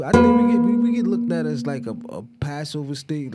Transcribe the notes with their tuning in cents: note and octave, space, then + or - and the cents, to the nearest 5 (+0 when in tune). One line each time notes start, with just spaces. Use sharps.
A#3 +25 B4 +0